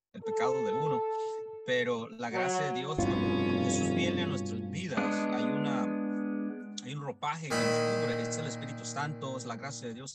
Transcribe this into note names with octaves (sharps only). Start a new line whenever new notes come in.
A4
F#3
F1 G2 B2 C#4 F4
G#3 B3 D4
A#2 D#3 D#4 E4 B5